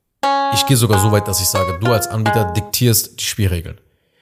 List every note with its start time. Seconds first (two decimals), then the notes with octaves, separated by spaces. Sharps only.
0.23 C#4
0.93 G#3
1.55 C#5
1.85 F4
2.26 G#3